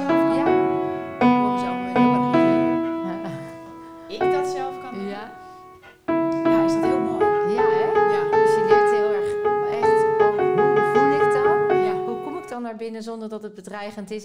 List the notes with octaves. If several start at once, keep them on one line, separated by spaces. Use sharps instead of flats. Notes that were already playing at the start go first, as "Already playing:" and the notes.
Already playing: C#4
E4
F#4
B3
B3
E4
F#4
E4
E4
F#4
G#4
A4
G#4
A4
G#4
G#4
A4
G#4
F#4
G#4
G#4
G#4
G#4
G#4
F#4